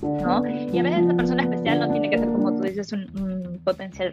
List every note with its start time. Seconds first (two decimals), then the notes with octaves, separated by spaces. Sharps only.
0.03 D3
0.25 B3
0.48 B3
0.73 F3
0.96 F3
1.19 B3
1.42 B3
1.66 D3
1.90 D4
2.13 A#3
2.37 D4